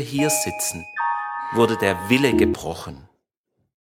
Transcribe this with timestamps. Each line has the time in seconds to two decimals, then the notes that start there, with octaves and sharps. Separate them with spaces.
0.18 D#5 G#5 D7 D#7
0.64 D#7
0.96 G#5 A#5 C#6 D#6 G6 A6
2.32 E2 A3 D#4 F4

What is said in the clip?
hier sitzen, wurde der Wille gebrochen.